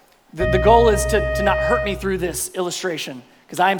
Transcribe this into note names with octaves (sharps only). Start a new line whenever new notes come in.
B1 C3 D#5